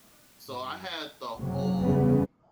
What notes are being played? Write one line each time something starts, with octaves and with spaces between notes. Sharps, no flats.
F#1 C3 F#3
F#1 E2 C#3 G3 B3